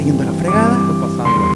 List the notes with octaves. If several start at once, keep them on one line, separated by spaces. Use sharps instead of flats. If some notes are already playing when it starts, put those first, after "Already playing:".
Already playing: G2 E3 A3 C4
G2 E3 G3 C4 D6
E2 D3 G3 C6